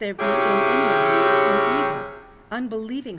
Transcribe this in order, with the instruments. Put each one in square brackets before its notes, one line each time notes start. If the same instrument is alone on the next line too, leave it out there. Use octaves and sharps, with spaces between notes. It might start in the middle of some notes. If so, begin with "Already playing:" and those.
[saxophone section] C3 F#3 C#4 E4 G4 G#4